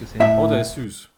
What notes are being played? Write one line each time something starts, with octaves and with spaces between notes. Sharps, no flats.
A2 E5